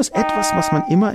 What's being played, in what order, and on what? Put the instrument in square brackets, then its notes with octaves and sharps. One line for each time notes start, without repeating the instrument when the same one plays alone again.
[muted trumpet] D#4 [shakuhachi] G5